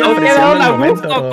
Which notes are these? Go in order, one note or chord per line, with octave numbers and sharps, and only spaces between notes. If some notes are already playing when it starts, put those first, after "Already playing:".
Already playing: D#4